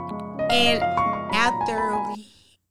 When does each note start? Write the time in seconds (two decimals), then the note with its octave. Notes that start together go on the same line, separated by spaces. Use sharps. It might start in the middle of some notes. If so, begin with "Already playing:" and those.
Already playing: F#2 C#3 F3 B5 C#6
0.11 G#3
0.35 C#3 D#5
0.49 F5
0.58 F#2
0.66 D#5
0.82 F3 F5
0.97 C#6
1.06 G#3
1.13 C#6
1.30 F#3 B5
1.45 A#5
1.53 A#2
1.61 G#5
1.77 A#3 B5
1.93 G#5